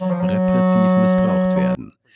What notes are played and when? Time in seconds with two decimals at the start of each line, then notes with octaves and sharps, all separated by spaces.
0.01 F#3
0.10 F3
0.20 F#3
1.26 F#3
1.57 F#3